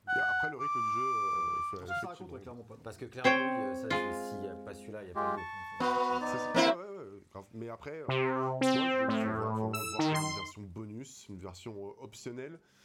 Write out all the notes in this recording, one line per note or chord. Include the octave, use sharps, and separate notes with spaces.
F#5
D6
F5
C4 C5 C#5 G5
G#3 F4
G#3 F4 G4
A5 C#6
B3 F#4 B4
D#4 D5
A#3 C4 E4
C3
C4
A2
E6
D#3
C6